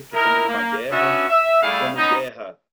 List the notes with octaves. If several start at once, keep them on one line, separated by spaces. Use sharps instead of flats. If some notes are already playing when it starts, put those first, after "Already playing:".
D#4 E4 A#4
A#3
B3 C#4 D4 F#4 E5
E5
G3 A3 E4 G#4 F5
B3 C#4 D#4